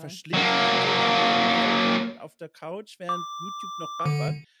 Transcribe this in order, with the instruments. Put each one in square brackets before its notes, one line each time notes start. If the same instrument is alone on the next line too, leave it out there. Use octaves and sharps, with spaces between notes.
[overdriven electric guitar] F#3 A#3
[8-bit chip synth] D6
D3